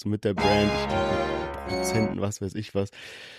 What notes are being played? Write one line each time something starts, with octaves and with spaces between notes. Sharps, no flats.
C#2 G#3 F5 G#5
D#2 F4 C#5 G5
F#3 C#4 C#7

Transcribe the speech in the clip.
so mit der Brand, ich glaube mit Produzenten, was weiß ich was.